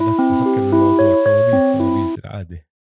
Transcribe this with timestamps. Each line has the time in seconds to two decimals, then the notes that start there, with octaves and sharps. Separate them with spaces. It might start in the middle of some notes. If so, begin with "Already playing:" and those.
Already playing: E4
0.19 C4
0.46 G4
0.72 E4
0.99 C#5
1.26 C#5
1.53 C4
1.80 E4